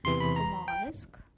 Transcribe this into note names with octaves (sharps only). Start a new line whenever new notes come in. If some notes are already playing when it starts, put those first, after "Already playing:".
E2 C3 E3 C6
B5
A#5
G5